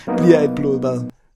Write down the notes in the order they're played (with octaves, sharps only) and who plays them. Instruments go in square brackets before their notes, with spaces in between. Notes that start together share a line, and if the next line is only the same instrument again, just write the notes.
[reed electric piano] F#3 A#3 B3 D#4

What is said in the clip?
bliver et blodbad.